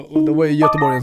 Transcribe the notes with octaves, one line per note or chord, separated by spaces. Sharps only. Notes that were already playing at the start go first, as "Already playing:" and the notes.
D#4
D#5 A5 D6 D#6
A5 A#6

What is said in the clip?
och då var ju Göteborg en